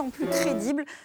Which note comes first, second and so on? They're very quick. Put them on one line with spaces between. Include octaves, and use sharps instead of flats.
F3 C#4 E4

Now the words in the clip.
en plus crédible